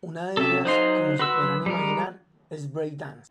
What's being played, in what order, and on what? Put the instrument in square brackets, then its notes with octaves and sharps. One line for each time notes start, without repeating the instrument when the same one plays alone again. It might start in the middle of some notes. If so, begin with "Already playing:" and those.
[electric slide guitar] C3 C#4 [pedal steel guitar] A4 E5
[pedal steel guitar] F#3 D#4 C6 [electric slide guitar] C5 D#5 F5
[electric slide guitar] F#4 [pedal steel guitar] B4 C6 E6
[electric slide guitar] F#2
[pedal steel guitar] G3 G#3 A#4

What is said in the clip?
Una de ellas, como se podrán imaginar, es breakdance.